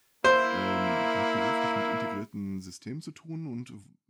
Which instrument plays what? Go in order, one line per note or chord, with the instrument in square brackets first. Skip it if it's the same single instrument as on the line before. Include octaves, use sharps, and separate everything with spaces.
[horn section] A#3 E4 [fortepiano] C5